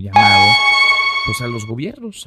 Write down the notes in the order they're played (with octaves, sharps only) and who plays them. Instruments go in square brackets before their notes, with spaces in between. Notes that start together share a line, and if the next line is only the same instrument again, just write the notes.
[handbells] G#5 [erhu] C#6